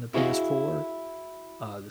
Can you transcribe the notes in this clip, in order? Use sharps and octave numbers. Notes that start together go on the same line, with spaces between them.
E4 F#4 G#4 C#5 D#5 F5